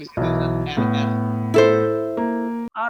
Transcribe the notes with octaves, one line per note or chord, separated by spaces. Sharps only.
B1 E3
A2 B3
E4 A4 C5
A#3